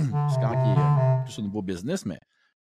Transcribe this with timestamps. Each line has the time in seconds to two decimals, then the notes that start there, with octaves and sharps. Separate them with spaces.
0.09 D3
0.32 C3
0.49 A#2
0.53 C3
0.75 D3
0.96 C3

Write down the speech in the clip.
c'est quand qui est plus au niveau business, mais